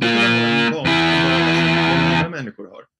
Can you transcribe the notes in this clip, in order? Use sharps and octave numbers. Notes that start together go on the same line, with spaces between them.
A#3 F4
E2 E4